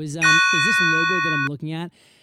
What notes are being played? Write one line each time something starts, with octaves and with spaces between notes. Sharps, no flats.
C#6 F#6 A#6 D#7